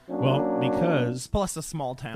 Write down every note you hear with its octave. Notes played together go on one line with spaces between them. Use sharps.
F#3 A#3 C#4 D4